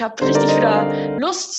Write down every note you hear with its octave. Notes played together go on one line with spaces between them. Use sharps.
D3 G3 C4 D#4 C5
A#4 D5
C5 D#5
D5 F5
D5 F5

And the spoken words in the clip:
habe richtig wieder Lust